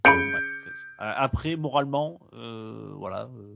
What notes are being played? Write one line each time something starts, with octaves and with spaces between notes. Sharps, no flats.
C#3 F4 B5 G6 C#7 D7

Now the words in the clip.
Mais bon. Ouais. Euh, Après, moralement, euh, voilà.